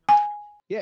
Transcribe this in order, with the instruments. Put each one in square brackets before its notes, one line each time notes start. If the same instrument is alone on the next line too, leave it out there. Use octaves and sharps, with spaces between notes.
[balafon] G#5